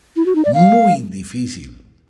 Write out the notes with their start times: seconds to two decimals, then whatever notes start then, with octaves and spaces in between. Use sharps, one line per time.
0.16 E4
0.26 F#4
0.35 D#4
0.45 D5
0.54 F5